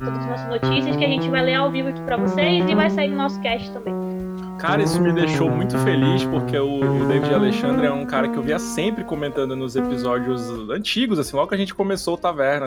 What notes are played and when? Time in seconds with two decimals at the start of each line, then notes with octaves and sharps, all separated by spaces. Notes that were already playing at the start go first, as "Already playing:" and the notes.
Already playing: C3
0.63 C3
0.77 C3
0.90 D3
1.04 D#3
1.18 E3
2.18 G3
2.25 F#3
2.42 F3
2.60 F#3
2.71 G#3
2.78 G3
3.87 F#3
4.68 D3
4.76 D#3
4.86 E3
4.94 F3
5.07 E3
5.21 D#3
5.34 C#3
5.47 B2
5.74 C3
6.02 C3
6.20 C3
6.36 B2
6.82 C#3
7.00 C#3
7.09 D3
7.23 D3
7.35 G#3
7.49 A#3
7.63 B3
7.72 C4
7.79 B3
7.89 B3
8.17 A#3
9.78 B3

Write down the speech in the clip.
todas as nossas notícias que a gente vai ler ao vivo aqui para vocês e vai sair no nosso cast também. Cara, isso me deixou muito feliz, porque o, o, David Alexandre é um cara que eu via sempre comentando nos episódios antigos, assim, logo que a gente começou o Taverna,